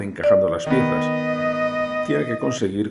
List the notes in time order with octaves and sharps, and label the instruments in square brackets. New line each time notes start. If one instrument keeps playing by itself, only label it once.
[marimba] D5
[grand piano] D#3 B3 [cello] D#5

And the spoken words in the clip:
encajando las piezas. Tiene que conseguir